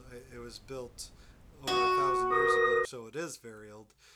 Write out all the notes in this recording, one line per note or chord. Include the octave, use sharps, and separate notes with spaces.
F#4 F#5
A#4 B4 D#6 A#6